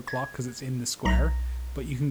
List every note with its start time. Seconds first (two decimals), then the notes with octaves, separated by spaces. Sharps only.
0.08 G#6
1.05 B1 A#5 A#6